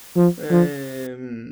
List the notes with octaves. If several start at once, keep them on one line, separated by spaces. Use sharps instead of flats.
F3
F3